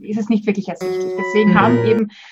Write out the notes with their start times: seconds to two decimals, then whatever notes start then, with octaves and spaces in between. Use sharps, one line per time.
0.81 F#3
1.18 B5
1.60 A#2 A#4